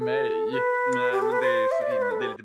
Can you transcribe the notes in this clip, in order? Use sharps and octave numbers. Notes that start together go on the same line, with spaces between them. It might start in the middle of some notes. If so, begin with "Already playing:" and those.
Already playing: A4
B4
G4
A4
B4
C5
E5
D5
C5
B4
A4
G4